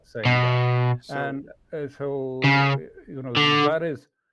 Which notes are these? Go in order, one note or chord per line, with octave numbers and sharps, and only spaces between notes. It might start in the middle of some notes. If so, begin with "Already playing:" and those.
B2
C#3
D3